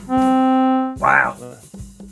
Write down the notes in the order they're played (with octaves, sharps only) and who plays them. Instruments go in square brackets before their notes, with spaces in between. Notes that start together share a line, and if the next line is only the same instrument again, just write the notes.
[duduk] C4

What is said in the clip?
Wow.